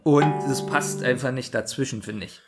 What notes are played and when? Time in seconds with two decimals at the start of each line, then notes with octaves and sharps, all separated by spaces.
0.22 D2 G3 F#4 G#5